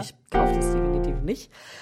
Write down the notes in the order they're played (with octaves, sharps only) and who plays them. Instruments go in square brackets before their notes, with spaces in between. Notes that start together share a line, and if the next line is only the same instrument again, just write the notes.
[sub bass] D#1 [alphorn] F3 [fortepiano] A#3 G4 F#5